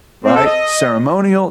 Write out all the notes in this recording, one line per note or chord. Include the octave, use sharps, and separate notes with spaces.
C4
A4
D#5